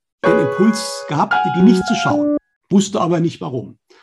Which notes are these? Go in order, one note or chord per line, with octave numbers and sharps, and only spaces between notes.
G#4 B4 C#5
F#5 G#5 F6
F#3
F5
D4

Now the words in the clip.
den Impuls gehabt, die nicht zu schauen, wusste aber nicht warum.